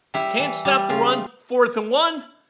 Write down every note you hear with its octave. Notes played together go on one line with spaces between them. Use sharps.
G3 E4
E3
G3
C#3 F4